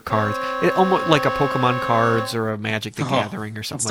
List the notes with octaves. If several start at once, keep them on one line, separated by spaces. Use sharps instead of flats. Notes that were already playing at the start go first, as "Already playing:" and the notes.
C4 C#5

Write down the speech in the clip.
cards. It almost like a pokemon cards or a magic the Oh, gathering or something let's